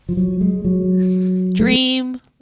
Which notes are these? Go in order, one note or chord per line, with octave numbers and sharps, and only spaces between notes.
F3
F#3
G#3
F#3
A3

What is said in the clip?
Dream